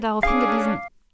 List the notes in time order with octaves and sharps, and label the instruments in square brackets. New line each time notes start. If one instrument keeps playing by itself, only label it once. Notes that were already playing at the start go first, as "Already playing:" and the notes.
[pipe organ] C#4 D4 [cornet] G#4 [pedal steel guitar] F5 D6